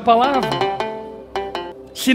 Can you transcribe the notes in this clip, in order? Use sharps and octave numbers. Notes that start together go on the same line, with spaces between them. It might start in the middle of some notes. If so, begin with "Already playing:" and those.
F3
G3
A3
F3
G3
A3
G3
F3